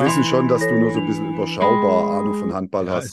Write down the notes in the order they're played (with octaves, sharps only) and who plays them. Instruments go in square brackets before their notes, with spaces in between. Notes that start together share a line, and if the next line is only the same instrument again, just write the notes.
[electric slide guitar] E3 [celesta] C6 F7
[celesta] A4 C#5 A#6
D4 F7
[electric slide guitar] G#3 [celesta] G5 B5